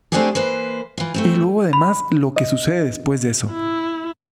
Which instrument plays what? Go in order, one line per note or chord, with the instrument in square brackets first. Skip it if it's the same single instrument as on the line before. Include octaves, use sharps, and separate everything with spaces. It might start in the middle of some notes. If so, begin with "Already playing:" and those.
[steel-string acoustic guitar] A3 C4 D4 E4 G4 G#4
E3 A#3 B4 C5
E3 F4
A3 A#3 C4
[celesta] B5
[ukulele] D#5
[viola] E4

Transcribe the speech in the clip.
Y luego además lo que sucede después de eso.